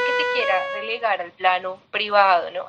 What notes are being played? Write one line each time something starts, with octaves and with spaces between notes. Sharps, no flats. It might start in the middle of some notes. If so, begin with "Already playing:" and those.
Already playing: B4
C#5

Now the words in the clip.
que se quiera relegar al plano privado, ¿no?